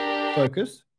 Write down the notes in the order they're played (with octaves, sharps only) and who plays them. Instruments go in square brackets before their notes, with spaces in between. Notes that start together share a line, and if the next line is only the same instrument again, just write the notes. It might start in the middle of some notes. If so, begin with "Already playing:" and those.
Already playing: [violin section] D4 G4 A#4